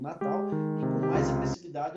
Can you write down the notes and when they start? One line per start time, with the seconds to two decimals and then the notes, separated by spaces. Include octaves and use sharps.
0.21 G#3 G4
0.52 D#3
0.82 C3
1.03 G4
1.14 C#2 F4